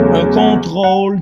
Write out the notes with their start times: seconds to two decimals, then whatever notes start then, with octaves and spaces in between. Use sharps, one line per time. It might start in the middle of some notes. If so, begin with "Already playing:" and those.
Already playing: E2 C#3 F#3 A3
0.37 F#5
0.84 F#5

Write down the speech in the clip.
un contrôle.